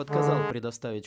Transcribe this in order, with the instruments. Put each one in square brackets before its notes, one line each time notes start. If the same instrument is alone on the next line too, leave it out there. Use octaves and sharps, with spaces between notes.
[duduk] D3 [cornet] G#3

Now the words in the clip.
отказал предоставить